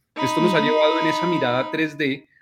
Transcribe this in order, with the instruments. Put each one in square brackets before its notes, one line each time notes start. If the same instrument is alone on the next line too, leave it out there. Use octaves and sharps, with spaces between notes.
[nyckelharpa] D#4 B5